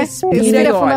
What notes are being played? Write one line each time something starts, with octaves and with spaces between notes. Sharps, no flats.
F#4
F3
A3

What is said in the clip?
Respira, respira é olha,